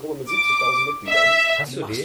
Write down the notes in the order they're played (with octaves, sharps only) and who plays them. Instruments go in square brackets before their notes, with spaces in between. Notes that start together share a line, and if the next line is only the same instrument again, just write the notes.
[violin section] D6
E5